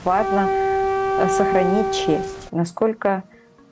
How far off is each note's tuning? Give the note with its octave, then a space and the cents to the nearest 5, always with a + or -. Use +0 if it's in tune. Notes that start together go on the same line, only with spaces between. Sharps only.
G4 -20